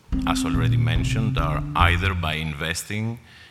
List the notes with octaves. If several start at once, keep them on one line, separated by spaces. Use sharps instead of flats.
C4
A#2
C3
D3
F2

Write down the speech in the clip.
as already mentioned, are either by investing